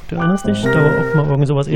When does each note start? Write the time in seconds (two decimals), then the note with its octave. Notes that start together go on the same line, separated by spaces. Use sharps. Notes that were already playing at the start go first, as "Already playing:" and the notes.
0.17 G5 D6 F#6
0.44 G#1
0.63 C3 A#4 A#6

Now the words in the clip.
Du erinnerst dich? Da war auch mal irgend sowas ja.